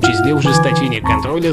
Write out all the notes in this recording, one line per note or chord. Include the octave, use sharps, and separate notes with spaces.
G2 E4 F4 F#5 F6
D3 E3 B4 G#5 D6 G#6
D#2 G#2 C4 A5 A#5 C#6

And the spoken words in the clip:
числе ужесточение контроля